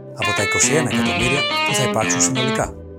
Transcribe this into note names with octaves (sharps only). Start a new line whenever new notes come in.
F4
A4
B2
A#2
F3
F3
D5
D#4
G#3
F2
A3